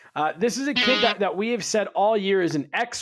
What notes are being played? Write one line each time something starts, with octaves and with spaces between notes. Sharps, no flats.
B3
G#3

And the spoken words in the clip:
Uh, this is a kid that, that we have said all year is an X